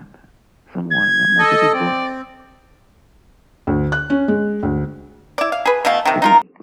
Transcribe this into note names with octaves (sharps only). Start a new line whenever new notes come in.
G#6
A4 D#5
C4 D5
D2
F#6
C#4
G#3
D2
E4 D5
F5
G#4 B4
B2 E3 A3 F5
C3 D#3
D#4 F4 A#4